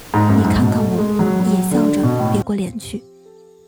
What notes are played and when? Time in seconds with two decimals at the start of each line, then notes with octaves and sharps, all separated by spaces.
0.14 G#2
0.29 F#2
0.45 G#2
0.61 B2
0.77 A3
0.98 G#3
1.19 F#3
1.40 F#3
1.71 D3
2.03 B2
2.19 A2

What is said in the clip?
你看看我，也笑着别过脸去。